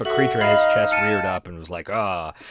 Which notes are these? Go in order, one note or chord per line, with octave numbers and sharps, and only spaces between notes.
F#4 A4 E5
D#4 D#5 F5 A#5 B5 F6 C7
A5 F6 C#7 D#7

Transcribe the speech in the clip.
a creature in his chest reared up and was like, ah,